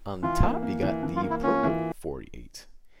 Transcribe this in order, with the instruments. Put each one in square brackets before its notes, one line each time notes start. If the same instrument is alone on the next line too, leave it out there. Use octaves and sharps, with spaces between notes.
[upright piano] E3 [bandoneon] F4
[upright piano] A#3
A#3
E3
E3
[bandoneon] F4
[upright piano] A#3
[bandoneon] E4
[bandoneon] C#4 [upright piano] F4
[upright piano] E3